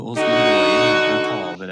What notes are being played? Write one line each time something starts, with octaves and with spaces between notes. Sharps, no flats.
D3 D#4 F#4